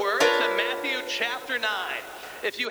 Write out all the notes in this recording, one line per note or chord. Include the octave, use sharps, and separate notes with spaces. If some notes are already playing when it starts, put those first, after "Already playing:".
D4 F4 A#4 B4 C#5 D5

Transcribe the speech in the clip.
Word to Matthew chapter 9. If you